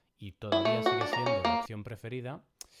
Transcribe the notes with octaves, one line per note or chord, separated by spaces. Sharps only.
E4
A3
F#4
D4
A#5
C#4
A#3